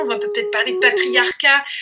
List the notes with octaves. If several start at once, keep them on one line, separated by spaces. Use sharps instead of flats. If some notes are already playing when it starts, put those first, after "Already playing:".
Already playing: G#4
F#4
G#4
G#4
F#4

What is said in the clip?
On va peut-être parler de patriarcat,